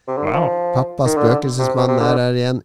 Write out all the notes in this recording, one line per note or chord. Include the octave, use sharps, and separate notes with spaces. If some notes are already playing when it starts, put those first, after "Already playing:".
C3
D3
D#3
F3
D#3
D3
D3
C3
C3
C3
D3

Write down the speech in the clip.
Wow. Pappa spøkelsesmann er her igjen.